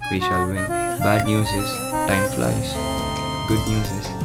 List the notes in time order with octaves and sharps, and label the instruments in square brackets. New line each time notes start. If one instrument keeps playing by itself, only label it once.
[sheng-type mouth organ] G#5
F#4
D#5
F4
F5
D6
A#5
E6
D#4
C5
[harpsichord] C2 A3 [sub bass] F#2 [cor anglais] D#4 [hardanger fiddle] C6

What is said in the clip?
We shall win. Bad news is, time flies. Good news is,